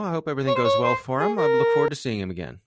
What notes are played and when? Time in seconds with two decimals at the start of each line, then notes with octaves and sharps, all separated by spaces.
0.47 C#5
0.56 C5
0.65 C#5
0.83 C5
1.19 G#4
1.37 A#4